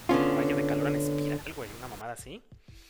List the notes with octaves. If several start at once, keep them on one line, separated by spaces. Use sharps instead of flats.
D3 B3 C#4 F4